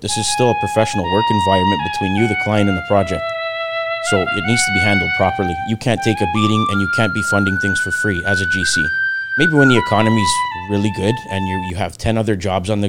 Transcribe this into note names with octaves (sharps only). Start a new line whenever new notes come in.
G#5
G#5
A#5
G#5
F#5
F#5
F5
E5
F5
E5
F5
F#5
G5
G5
G#5
D6
D6
F6
F#6
F#6
G6
F#6
G6
F#6
F#6
F6
B5
A5
A5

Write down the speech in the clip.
This is still a professional work environment between you, the client, and the project. So it needs to be handled properly. You can't take a beating, and you can't be funding things for free as a GC. Maybe when the economy's really good and you you have ten other jobs on the